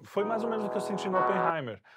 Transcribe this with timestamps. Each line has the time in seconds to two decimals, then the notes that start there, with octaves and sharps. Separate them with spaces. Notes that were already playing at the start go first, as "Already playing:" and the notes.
0.18 E2 B2 G#3 D#4
1.11 C#2 B2 F#3 F#4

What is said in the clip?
Foi mais ou menos o que eu senti no Oppenheimer.